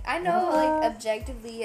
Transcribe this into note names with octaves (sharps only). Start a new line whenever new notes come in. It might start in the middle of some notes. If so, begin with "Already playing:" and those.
F3
A3
F4
D#4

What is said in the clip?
I know like objectively